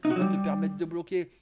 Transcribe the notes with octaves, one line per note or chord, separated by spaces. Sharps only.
D#4
F#4
F#3
G3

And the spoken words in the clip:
il va te permettre de bloquer.